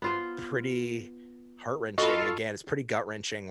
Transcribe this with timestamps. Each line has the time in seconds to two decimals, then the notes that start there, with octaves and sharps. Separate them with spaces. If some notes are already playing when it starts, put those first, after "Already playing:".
0.02 B3 F4 C5
1.98 F4 F#4 A4 D#5 F5 B5 C#6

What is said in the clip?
pretty heart wrenching. Again, it's pretty gut wrenching.